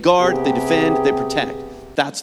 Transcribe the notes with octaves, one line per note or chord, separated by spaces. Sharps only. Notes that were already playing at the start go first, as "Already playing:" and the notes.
C3 B3 G4 G#4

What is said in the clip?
guard, they defend, they protect. That's